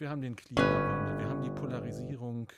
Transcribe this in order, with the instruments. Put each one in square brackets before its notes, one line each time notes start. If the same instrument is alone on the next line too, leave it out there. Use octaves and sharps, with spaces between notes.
[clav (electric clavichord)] G1 [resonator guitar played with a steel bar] C#4 B4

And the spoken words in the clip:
wir haben den Klimawandel, wir haben die Polarisierung